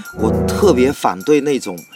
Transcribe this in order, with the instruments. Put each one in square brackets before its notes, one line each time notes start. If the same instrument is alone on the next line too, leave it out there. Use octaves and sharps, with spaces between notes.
[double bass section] E2 A2 E3 F#3 G3 A#3